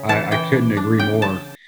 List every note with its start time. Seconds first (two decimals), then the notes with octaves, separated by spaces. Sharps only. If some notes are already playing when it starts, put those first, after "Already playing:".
Already playing: C#3
0.09 E3 A5
0.31 E3 G5
0.54 D4
0.77 D4
0.99 C#3 G5
1.21 C#3 A5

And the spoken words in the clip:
I, I couldn't agree more.